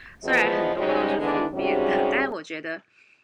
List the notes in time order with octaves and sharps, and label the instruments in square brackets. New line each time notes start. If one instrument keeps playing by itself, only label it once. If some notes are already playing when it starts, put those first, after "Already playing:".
[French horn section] E2 F3 B3 G#4 D#5
G#2 C#3 G3 G#3 C#4 D#4
D#2 D3 E3 G#3 B3 D4
G#2 C3 G3 C#4 F#4 G#4